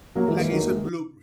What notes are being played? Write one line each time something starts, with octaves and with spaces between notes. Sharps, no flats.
F#3 A#3
E3 G#3
E3 G#3
D#3 F#3
A#3
G#3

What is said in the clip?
Es la que hizo el blueprint.